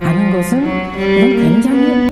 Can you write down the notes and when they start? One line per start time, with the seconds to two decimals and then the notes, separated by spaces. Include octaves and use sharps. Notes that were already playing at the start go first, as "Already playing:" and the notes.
Already playing: F3
0.61 F#3
0.97 G3
1.35 A#3
1.73 B3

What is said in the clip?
않은 것은 이건 굉장히